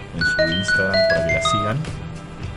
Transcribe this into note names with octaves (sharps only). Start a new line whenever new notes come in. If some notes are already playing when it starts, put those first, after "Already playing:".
F#6
D#5
G7
F#6
E5
G#6
C7
D#6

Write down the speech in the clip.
en su Instagram para que la sigan.